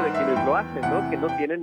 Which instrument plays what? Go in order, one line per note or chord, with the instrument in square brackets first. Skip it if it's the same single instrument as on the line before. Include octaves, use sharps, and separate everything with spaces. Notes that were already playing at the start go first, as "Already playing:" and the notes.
Already playing: [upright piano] G2 D#3 B4 C5 F#5
E5
E2 G5
C3 E3 F#5
G5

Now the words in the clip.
de quienes lo hacen, ¿no? Que no tienen